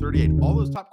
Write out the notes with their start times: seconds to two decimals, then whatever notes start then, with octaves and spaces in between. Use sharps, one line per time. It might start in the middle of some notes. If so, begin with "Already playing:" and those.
Already playing: F1
0.14 D#2
0.38 C#3